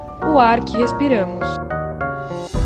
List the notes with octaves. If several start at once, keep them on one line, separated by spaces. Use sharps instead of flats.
C2 F#4 A#4
C2
D#5
A#2 A#4 C#5
F3
D#2 C#5 F5
D#2 D#5 F#5
C#3 C#5 F5
F3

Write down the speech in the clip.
o ar que respiramos.